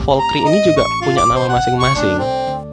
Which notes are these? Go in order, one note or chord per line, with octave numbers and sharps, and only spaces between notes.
A#5
D#5
C#6
F4
D6
C5
F#5
C#6
D4
C4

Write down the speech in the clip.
Valkyrie ini juga punya nama masing-masing.